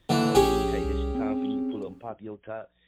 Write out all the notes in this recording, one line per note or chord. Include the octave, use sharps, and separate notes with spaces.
D3 E3 A#3
A#1 C#4 G4 G#4
C2
C4